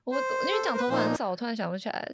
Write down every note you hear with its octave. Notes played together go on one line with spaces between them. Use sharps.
C5
A4
A#4
B4
A#2 F3 A#3 D#4 C5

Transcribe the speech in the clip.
我因为讲头发很少，我突然想不起来。